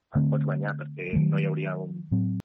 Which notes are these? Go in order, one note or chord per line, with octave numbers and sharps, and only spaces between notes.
D3 A3 C4
D#3 F#3 A3
A2 F#3 C4